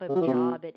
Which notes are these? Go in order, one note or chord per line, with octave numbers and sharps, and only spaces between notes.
C#3
F#3
E3
C3
B2